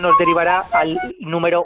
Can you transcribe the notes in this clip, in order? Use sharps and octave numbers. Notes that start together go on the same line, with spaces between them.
C#6
C6
A#5
F5
F#5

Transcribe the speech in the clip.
nos derivará al número